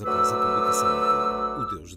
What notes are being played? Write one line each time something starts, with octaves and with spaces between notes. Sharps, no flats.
D2 F#3 A3 B4 D6 E6